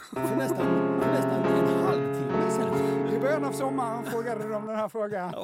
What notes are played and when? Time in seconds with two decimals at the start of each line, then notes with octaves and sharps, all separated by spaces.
0.16 C3
0.60 F3 G#3 C#4
1.01 C3
1.44 F3 G#3 C#4
1.87 C#3
2.29 F#3 A3
2.72 C#3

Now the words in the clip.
för nästan, för nästan en halvtimme sedan. I början av sommaren frågade de den här frågan.